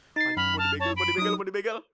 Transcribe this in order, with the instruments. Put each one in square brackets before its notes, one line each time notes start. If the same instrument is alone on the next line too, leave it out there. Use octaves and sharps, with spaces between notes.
[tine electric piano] D#4 C7 [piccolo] A6
[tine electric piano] F#2 [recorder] B5 [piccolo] F6
[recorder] A5 [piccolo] F6
[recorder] C#5 [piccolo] A5
[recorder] B5 [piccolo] D7
[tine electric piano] F#3 D#4 [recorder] D#6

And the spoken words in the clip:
anjing mau dibegal, mau dibegal, mau dibegal.